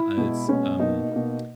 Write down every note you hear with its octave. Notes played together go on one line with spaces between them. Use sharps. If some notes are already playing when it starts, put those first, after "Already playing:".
Already playing: E4
B2 G#3
B2 G#3 C#4
B2 A#3 D#4
B2 A#3